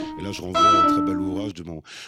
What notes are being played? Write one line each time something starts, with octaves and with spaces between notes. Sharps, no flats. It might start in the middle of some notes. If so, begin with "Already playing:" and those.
Already playing: D#4
E4 E5
E4
D#4
D4